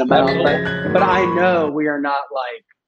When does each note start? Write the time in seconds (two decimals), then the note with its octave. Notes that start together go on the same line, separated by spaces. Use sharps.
0.09 F#2 C#3 F3 G#3
0.27 A6 B6
0.47 G#6 A#6
0.65 F#6 G#6
0.85 G#2 D#3 F#3 A#3
0.98 C6 D6
1.11 B5 C#6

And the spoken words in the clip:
amount. Absolutely. But but I know we are not like